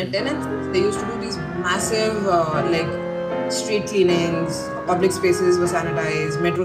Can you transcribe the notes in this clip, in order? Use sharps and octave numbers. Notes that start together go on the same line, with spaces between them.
F1 F2 C3 D#3 D#4
D4
D#4
G#4
G4
C2 B2 G3
F4
F4
F#4
E1 D#2 C#3 F3 A3
A#1 A#2 F3 A3 C#4 G4
G#4
G4
C5
C5
B2 G#3 C4 F4 A4
C#2 C3 D#3 G3 B3 C#5
C5
C#5
G#1 G2 E3 C5
B4
F#4
G#4
C#2 C#3 E3 A4
G#4